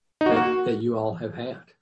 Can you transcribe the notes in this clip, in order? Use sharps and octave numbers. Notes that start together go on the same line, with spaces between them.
D#4
F#4
A#3
F#4